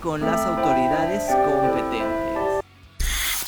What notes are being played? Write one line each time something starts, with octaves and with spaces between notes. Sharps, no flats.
A3 C4 A4 E5
E4 C5 E5 G5
D4 C5 E5
C4 G4 D5 G5
C4 E4 A4 C5
E4 C5 E5
G4 D5 A5